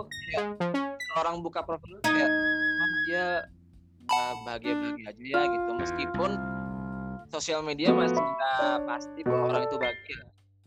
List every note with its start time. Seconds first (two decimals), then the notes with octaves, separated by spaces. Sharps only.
0.11 A#6
0.37 G#3
0.60 F3
0.74 C#4
1.00 B6
2.04 D#4 G#6
4.09 F#5 A5 B5
4.65 D4
5.34 F4
5.79 E2
6.14 C2
7.85 F3 A3 B3 F#4
8.17 E5 B5 C#6
8.59 D4 C#5 D5
9.26 B2 A4 C#6
9.53 A4 D5
9.81 A6 C7 G7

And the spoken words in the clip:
kayak kalau orang buka profil itu kayak wah dia eh, bahagia-bahagia aja ya gitu. Meskipun sosial media masih nggak pasti bahwa orang itu bahagia.